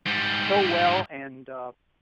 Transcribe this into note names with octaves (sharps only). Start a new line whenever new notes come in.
G#2 G3